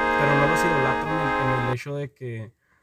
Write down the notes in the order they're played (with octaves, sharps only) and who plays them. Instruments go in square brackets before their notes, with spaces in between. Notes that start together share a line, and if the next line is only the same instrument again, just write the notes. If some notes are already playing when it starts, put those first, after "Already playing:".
Already playing: [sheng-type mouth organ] A#3 D#4 G#4 C5
C4 D#4 G#4
C5
C5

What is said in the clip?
pero no los idolatro en el, en el hecho de que,